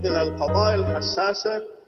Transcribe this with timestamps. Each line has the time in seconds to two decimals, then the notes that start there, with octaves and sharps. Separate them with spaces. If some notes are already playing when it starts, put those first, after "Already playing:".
Already playing: F2
0.08 D#4 G#4 B4 D#5
0.48 F#2 D#4 G#4 B4 D#5
0.87 G2 D#4 G#4 B4 D#5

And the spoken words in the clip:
من القضايا الحساسة